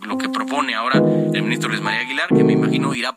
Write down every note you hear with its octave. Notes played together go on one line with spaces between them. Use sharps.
C4
D#3 E3 G#3 B3 E4 F4
A5
C3 D#3 F#3 A3 A#3